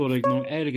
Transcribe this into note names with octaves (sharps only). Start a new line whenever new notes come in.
C#5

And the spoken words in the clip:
wat ik nog eigenlijk